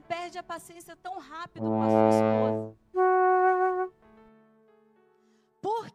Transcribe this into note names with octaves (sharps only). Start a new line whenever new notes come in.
A2
F#4